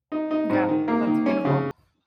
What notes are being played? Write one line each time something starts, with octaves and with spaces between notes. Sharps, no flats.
D#4
D#4
G#2
D#3
A#3
D#3
C#4
C#3